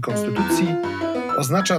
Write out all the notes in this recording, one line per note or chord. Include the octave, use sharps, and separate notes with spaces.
G#3
E2
E3
F4
G2
E4
B3
E6
G#6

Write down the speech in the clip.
konstytucji. Oznacza